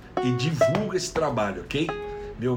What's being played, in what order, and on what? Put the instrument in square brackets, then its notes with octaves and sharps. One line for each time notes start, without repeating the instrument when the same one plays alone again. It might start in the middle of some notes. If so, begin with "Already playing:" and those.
[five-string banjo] F#4
E5
G#4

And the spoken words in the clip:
e divulga esse trabalho, ok? Meu